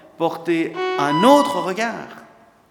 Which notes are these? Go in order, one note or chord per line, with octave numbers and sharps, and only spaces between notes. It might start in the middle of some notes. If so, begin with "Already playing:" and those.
F#4
B5